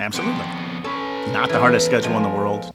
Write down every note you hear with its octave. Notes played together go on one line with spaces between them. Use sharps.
F2 B3 C5 F#5 G5
C#4 A4 B4
E3 B3
F3 G#3